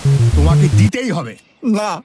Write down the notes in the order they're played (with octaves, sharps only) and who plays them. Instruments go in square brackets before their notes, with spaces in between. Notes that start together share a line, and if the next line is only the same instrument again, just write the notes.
[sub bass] C#3
A#2
D#2
D3
G#2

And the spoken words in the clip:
তোমাকে দিতেই হবে। না